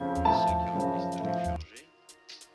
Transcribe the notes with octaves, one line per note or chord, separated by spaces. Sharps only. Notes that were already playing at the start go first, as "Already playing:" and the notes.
Already playing: F2 C#3 F3
A2 F3 A5
F#2 C#3 F3
A2 F3